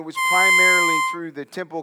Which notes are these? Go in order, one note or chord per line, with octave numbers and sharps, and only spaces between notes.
C6